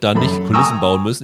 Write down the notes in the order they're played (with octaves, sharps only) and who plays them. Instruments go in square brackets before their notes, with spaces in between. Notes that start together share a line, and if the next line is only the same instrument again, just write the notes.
[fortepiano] F#2 A4 B5
G5 G#5 A#5 C#6 D#6 E6